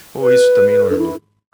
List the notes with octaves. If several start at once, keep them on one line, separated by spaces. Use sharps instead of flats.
B4
A4
D4
E4